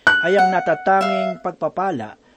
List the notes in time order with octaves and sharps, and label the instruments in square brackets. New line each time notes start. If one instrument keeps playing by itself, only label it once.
[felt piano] F#6
[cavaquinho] F#5
E5 F5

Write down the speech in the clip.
ay ang natatanging pagpapala